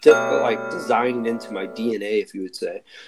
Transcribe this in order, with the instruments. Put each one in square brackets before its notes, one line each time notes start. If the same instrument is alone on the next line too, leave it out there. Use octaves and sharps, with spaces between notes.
[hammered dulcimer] B2 G3 A3 [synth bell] C#5 F6